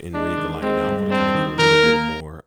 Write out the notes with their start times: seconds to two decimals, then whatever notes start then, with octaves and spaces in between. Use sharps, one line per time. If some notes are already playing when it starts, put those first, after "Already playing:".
0.14 G#3 D4
0.37 D#3
0.62 G#3 C4
0.86 G2
1.10 C4 D4
1.34 D#3
1.58 D#3 A#4
1.83 A#3